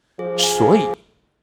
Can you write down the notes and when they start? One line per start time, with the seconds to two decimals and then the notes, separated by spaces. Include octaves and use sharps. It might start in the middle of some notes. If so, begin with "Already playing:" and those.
0.19 F3 G#4
0.39 F5 G#5
0.60 G#4